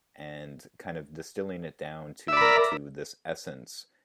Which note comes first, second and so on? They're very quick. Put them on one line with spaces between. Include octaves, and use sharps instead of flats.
E5 D5 B5 A#4